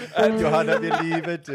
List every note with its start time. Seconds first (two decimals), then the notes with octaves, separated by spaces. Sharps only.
0.18 A3